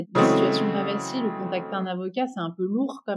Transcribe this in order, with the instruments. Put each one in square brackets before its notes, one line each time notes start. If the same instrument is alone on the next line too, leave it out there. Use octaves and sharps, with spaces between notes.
[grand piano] C#3 E3 F#3 G#3 A3 C4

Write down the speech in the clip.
y a des situations pas faciles où contacter un avocat c'est un peu lourd quand